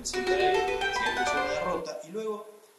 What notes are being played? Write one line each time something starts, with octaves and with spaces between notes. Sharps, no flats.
F#4
F#4
F#4
A4
B4
G5
B5
A5
F#5
D5
C5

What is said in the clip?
el centenario se había producido una derrota, y luego